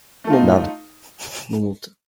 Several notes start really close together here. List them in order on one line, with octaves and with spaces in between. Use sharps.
A3 A4 F4 D#4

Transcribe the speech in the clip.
Uma multa. Nada. Uma multa.